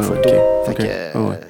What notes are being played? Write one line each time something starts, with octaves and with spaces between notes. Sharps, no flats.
C5
G4
D#5
E4
A#5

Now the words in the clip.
Ah photos. ok, Fait ok. que, euh, Ah ouais.